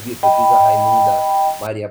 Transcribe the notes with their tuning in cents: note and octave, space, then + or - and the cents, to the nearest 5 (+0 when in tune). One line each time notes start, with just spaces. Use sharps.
D#5 +0 G5 +0 B5 +0